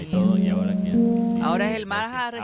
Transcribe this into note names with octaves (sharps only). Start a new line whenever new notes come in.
F#3
G#3
A#3